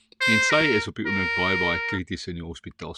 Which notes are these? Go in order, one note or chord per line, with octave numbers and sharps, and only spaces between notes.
C5
A#4
A#4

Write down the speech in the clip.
En sy is op die oomblik baie baie krities in die hospitaal.